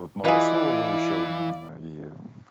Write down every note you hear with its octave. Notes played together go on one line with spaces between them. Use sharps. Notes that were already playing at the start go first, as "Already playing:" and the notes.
E3 E4 F4 G#4 B4 D5 D#5 F5